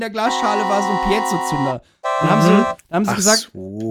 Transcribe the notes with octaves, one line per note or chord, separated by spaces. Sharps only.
C4 F#4 A#5 B5
C5 D5 E5 G5